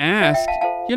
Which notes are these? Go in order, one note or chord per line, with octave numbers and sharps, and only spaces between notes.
F4 A#4 E5
E5 G5
F5 A5
F4 A4 C5 F5 A5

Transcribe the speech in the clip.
ask, you